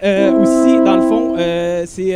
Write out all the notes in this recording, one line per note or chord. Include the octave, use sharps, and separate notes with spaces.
C4 E4